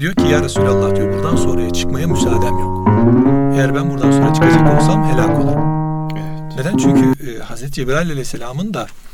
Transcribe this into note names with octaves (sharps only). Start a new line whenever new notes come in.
F2
G2
F2
F#2
F2
F#2
G#2
A#2
B2
C3
C#3
C#3
D#3
E3
D#3
D3
D#3
E3
D3
C#3
D3
D#3
C3
C#3
C3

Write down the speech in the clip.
Diyor ki ya Resulallah diyor buradan sonraya çıkmaya müsaadem yok. Eğer ben buradan sonra çıkacak olsam helak olurum. Evet. Neden? Çünkü e, Hazreti Cebrail Aleyhisselam'ın da